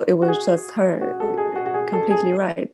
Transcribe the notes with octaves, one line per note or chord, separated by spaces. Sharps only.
F#4
G#4
F#4
A4
G#4
F#4
F#4
G#4
A4
G#4